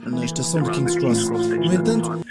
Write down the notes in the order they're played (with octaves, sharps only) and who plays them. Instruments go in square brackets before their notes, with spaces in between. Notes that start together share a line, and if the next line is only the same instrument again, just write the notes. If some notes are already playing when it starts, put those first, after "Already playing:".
Already playing: [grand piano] A#3
E3
E3
F4
F4
A2
F4
E3
A#3
A#3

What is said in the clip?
na estação de King's Cross. No entanto,